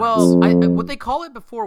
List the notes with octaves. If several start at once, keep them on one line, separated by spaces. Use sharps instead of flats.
F2